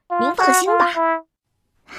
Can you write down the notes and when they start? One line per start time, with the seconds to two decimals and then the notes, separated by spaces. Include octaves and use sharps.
0.11 F4
0.40 F#4
0.67 F4
0.96 E4